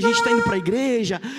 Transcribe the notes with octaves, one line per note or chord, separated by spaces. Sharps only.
A#4